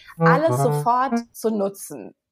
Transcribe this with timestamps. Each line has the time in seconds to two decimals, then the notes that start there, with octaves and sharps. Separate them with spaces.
0.20 E3
0.48 B2
0.57 C#3
0.66 D3
1.11 A#3